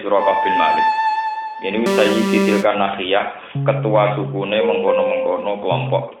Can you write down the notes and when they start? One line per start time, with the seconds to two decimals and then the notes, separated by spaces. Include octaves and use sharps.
0.19 A5
1.86 G3
3.55 C#3
4.60 A#4
4.87 C5
5.71 C3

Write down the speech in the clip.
Suraqah bin Malik. Ini sayyidi tilkan nakhiyah ketua sukune mengkono-mengkono kelompok